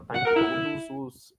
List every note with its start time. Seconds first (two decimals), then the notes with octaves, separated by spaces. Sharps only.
0.15 F#5
0.26 A#4
0.36 E4